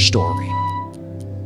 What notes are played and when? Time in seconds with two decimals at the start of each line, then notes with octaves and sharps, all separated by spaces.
0.16 B5
0.47 B5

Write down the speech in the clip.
story.